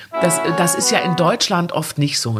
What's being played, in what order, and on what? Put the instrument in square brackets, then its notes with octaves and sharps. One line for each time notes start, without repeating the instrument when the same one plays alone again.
[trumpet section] A3 C#4 E4 F#4 E5
C#4 C#5
B3 F#4 B4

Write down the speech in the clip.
das, das ist ja in Deutschland oft nicht so.